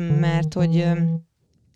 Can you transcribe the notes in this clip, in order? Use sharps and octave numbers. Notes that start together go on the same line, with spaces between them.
D3
D#3
E3